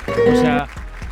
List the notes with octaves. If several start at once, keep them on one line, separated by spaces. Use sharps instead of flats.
C#5
A#4
B3